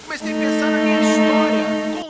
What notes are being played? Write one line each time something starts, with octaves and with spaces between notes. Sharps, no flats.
A3 D#4